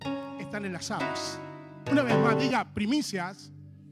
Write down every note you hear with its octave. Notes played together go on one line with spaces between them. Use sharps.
C#4 A#5
D#4 E4 F#4 E5 F5
B2 F#4
D3 G3 C4 F#4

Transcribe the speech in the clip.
están enlazados. Una vez más, diga primicias,